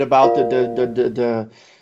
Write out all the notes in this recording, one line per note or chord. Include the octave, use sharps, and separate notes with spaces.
F4 A#4 D5 F5